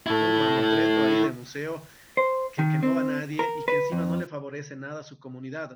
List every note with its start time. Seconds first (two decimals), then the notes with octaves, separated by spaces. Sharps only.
0.07 E4 A4
2.17 C5
2.59 D#3
2.83 C4
3.39 A#4
3.68 B4
3.92 F2